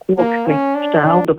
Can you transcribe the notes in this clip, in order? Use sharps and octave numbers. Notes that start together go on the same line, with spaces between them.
A#3
C#4
D4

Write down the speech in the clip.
koksni, šķeldu,